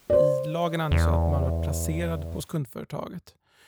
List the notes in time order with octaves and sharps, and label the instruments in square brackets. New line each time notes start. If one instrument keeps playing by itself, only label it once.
[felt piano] C5 D5
[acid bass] E2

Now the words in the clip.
I lagen anges att man varit placerad hos kundföretaget.